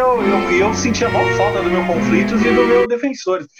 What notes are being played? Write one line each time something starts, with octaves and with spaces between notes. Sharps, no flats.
G3 G#3 B3 C4 F4 A4
F#2 D3
A#2 F#4 A#4
F3 F#3 D#4 F4
B2 G#3 A3 C4
G2 E4 F#4 G4